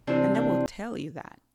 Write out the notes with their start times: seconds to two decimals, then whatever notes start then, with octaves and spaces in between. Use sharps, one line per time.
0.07 C3 E3 C4 D4
0.35 D4